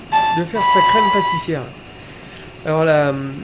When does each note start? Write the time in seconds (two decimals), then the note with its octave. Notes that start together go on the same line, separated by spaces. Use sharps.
0.13 A5
0.59 B5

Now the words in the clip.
de faire sa crème pâtissière. Alors la,